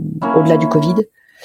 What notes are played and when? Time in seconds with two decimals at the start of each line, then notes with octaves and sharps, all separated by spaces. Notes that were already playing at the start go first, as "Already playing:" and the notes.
0.22 A#3 C#4 E4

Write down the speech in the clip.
au-delà du Covid.